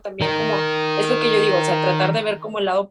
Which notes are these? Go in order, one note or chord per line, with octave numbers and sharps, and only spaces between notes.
D#3 A#4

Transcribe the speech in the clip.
También como, es lo que yo digo, o sea, tratar de ver como el lado